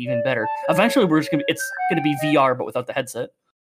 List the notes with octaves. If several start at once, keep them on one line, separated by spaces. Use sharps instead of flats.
D5
A5
C#5
C#5
G6
F#5
G5
D#5